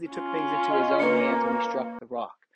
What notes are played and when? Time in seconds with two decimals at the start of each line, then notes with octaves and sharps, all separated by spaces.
0.11 C#4 F4
0.71 D#5
1.00 A#3 B4 C#7